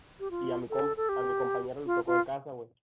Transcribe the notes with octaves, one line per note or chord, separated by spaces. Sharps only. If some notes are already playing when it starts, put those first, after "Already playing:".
G4
F4
A4
A4
G4
F4
F4